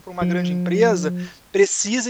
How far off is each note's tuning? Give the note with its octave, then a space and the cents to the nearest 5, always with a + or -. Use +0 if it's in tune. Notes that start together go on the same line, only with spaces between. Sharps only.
F3 +35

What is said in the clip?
por uma grande empresa precisa